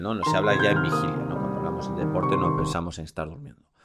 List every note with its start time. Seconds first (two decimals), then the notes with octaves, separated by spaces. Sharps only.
0.23 C6
0.26 D#3 A#5
0.43 C6
0.48 C3 G#6
0.59 G6
0.70 D#3
0.76 F6
0.92 A#3 D#6
1.14 C3
1.36 G3
1.57 G3
1.79 G3
2.01 D#3
2.23 C3 C#6
2.33 C6
2.43 D#3 C#6